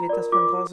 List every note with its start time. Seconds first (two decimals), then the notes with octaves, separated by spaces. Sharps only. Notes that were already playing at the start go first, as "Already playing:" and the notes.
Already playing: F4 A#5
0.09 A#4 D5
0.32 F4 D6